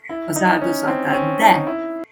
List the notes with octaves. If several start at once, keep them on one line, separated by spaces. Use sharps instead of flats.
E4
D#4
C#4
C4
C4
C#4
D#4
E4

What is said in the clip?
az áldozatát. De